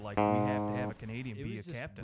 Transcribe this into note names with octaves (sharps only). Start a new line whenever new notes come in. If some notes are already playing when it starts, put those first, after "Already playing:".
G#2